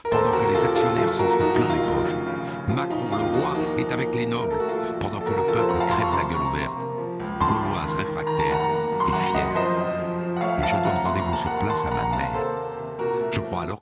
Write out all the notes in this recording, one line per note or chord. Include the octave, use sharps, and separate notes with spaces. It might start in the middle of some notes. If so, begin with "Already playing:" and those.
A#4
D#2 A4 C5
C#3 F#4 A#4
D#2 F4 A4
C#3 F4 A4
F#2 F4 A4
A#3 F#4 A#4
F#2 D#4 F#4
D#4
D#3
F4
F1
C#3
C#3
C#3
F3 F4
C#3 D#4
D#2 F4
F3 D#4 F#4
A#3 D#4 F#4
F3
A#3
C#3
A3 A#4
A4
A3 F#4
F4 A4
A#1
A#1
A4
C#3 F#4 A#4
F#4 A#4
F2 F4 A4
A4 C5
F1 F#5 A#5
F5 A5
F1 A5 C6
A#5 C#6
C3 A5 C6
C3 A#5 C#6
C3
A#3
F3
C#2
C#2 A5 C6
C#3
D#3
D#3
D#3 A#5
A5
F1 F#5 A#5
A#3
F#2
C6
F#2 F#5 A#5
F#2 D#5 F#5
F2 C5 D#5
F2
F3
F3
F#5
A3 C#5 F5
F3 F5 A5
C3 F#5 A#5
A3 C6
A#5
D#2
A5
A#3 F#5 A#5
D#3 A5 C6
D#2 F#5 A#5
C3 F5 A5
A#3 A4 C5
A#3
C3
A#2 F#4 A#4
A3
F3